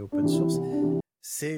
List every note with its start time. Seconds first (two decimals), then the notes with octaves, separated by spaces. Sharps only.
0.12 D4
0.22 C3 E3
0.33 E4
0.53 C2
0.72 D4
0.82 C3 E3